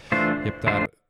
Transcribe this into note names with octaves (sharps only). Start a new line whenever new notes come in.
E3 A3 D4 F4 C5
E3 A3 D4 F4 C5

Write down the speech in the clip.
Je hebt daar